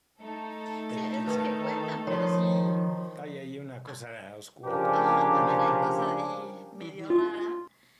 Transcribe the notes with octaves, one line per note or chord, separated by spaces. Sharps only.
A3 D#4 A4
D#3 B4
D#3 F3 C#5
C#3 F3 C#4 D4 G4 A#4
F4